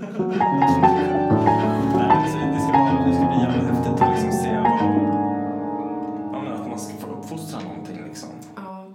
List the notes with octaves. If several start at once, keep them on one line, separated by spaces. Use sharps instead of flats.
F#3
F#3
G#5 A#5
C#3
G#5 A#5
F2
F#3 G5 A5
D4
D4
A2
F#3 G#5 A#5
A3
C#2
F#3
D#3 A5 B5
D#3
A1
A1
C#3 G#5 A#5
F2
F2
F2
B2
F#1
B2
F#1
F#3 G5 A5
A3
F#3
A3
A#3 G#5 A#5
G#2
D4